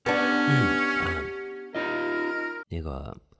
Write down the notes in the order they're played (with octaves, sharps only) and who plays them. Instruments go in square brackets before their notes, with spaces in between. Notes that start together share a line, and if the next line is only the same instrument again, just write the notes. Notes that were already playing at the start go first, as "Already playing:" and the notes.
[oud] B3 D4 [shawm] C#4 [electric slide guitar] G4 F#5
[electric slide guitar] D#4 F4 D#5 [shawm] A#4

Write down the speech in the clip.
嗯嗯，那个。